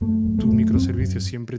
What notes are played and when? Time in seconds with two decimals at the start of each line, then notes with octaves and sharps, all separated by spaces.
0.01 F#2 A3
0.26 F#2
0.39 A3
0.51 F#2
0.74 F#2 C4
0.99 F#2